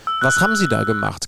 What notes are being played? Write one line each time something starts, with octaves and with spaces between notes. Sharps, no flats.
E6
F#6
E6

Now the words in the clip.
Was haben sie da gemacht?